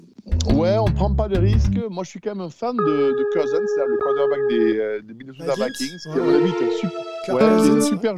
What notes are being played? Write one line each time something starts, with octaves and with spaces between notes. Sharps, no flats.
E2
A2
C#2
G#1
C#2
G2
G#4
G#4
G#6
F4 A4 A#4
E5
A3 D4 D6